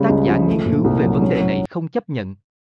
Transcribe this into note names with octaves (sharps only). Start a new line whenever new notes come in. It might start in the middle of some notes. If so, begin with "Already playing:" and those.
Already playing: C#3 G3 G#3
C#2
F3
A3
A#2
C2
F#3
C#4
F#3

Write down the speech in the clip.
tác giả nghiên cứu về vấn đề này không chấp nhận.